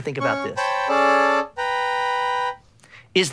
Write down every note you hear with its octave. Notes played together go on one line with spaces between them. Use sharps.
C#4 C#6
C5 C#5 G5 A5 B5
C#4 G#4 A4 D5 A5
B4 G5 A#5 B5